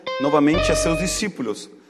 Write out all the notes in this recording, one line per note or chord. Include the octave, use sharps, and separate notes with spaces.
C5
F#1 D5 D#5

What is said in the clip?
novamente a seus discípulos,